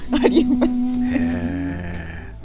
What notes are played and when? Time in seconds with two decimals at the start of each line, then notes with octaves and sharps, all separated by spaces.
0.09 B3
1.41 B3
1.48 C#4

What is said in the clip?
あります。へ